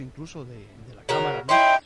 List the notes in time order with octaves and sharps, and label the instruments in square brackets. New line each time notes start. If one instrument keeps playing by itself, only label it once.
[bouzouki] C#3 F#3 A#4
[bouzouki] C#4 D#4 E4 [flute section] G5 C6